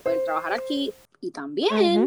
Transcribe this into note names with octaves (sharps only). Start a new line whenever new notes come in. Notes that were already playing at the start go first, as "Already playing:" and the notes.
C5